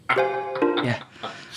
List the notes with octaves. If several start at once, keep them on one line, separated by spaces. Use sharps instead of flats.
G4 C5 F5 G#5
D4 F4 A#4